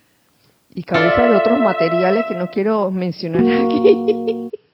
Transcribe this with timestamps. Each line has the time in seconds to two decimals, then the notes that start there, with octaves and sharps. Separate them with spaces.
0.94 F4 A4 D5 E5
3.35 A#3 F#4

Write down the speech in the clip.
Y cabeza de otros materiales que no quiero mencionar aquí.